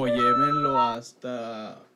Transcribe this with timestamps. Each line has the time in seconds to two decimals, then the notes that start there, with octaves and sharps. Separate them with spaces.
0.05 D5
0.17 E6
0.72 A#5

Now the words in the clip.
o llévenlo hasta